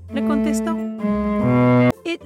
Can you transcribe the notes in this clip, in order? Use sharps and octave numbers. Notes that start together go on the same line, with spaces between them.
A3
G#3
B2